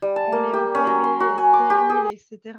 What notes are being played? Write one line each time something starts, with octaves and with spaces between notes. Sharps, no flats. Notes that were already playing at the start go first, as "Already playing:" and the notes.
G3
A5
A#3
G4
C#4
F#3
C6
F#4
G#5
D6
G4
G#4